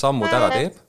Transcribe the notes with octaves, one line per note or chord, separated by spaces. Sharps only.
E4
D#4
C4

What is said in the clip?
sammud ära teeb,